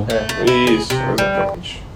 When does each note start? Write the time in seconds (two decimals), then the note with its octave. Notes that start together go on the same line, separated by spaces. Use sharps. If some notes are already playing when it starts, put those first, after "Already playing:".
0.10 A3
0.29 A3
0.47 E4
0.67 G#4
0.90 C3
1.18 G3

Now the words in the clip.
Kobe. É, Isso, exatamente.